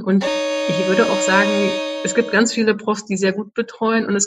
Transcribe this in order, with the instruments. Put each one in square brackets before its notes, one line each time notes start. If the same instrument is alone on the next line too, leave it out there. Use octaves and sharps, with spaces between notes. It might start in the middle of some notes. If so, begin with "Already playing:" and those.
[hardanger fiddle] D#4 C#5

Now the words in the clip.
Und ich würde auch sagen, es gibt ganz viele Profs, die sehr gut betreuen und es